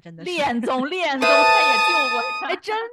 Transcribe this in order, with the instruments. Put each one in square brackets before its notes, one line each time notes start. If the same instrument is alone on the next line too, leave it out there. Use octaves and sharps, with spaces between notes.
[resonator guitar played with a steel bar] B4 C5 E5 [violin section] A5 [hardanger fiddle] D#6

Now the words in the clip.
真的是， 恋综恋综他也救过呀。哎，真